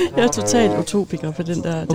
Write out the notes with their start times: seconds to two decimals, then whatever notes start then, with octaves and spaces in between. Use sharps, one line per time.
0.01 E2
0.12 C#3
0.22 D3
0.32 G#2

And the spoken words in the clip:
jeg er totalt utopiker på den der, okay.